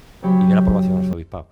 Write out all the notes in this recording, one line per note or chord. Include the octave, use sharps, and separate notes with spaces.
C#3 F#3 G4 C#5 G5 B5